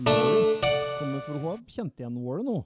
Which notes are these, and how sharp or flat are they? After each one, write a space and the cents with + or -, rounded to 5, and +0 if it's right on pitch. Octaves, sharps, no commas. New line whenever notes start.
A3 +0 D4 +5
D5 +0 F#5 +0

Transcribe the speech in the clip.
Laurie, kommer for hun har kjent igjen Warren nå.